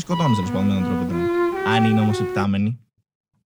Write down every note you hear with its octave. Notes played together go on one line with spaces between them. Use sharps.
B5
B3
B3
F4
G4
F#4